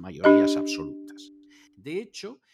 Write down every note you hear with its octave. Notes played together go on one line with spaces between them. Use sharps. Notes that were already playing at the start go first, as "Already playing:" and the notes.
D4 G4 D#5